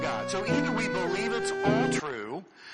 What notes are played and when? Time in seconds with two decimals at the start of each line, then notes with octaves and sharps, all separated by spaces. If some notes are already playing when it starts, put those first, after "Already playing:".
Already playing: B2 F#3 C#5
0.48 E3 B3 D4 B4
1.07 G4
1.65 C#3 E3 B3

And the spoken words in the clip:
God. So either we believe it's all true,